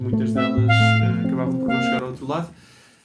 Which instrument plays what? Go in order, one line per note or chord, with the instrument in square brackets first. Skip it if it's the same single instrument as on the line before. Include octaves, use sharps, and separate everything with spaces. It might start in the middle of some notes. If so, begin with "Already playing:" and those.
Already playing: [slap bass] A2
A3
[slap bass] C4 [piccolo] E5
[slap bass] A2
[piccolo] F5
[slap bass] A3
F3
C4
C4
[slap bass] A#3 [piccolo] F5